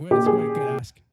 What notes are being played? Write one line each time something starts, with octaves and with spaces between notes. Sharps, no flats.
A#2 G4
G#4